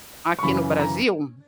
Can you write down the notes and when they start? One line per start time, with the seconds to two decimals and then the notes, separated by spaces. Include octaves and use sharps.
0.39 C#6
0.42 F#2 C#3 E3 B5
0.79 A#5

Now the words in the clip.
aqui no Brasil,